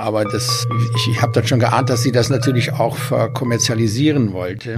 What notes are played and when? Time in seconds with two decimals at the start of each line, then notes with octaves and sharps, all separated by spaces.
0.25 B2
0.49 A#2
0.71 A#2
0.95 G#2
1.17 A#2
1.63 B2
1.78 B2
1.93 A#2
2.19 B2
2.31 C#3
2.42 B2 D#3
3.00 B2
3.23 A#2
3.45 G#2
3.68 A#2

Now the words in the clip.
aber das, ich, ich habe dann schon geahnt, dass sie das natürlich auch verkommerzialisieren wollte.